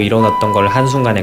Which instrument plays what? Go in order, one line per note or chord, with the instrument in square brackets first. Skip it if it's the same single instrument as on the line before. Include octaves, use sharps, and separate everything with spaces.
[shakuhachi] B5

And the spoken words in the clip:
이뤄놨던 걸 한순간에